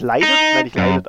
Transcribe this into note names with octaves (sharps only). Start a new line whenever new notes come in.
D#4
F#2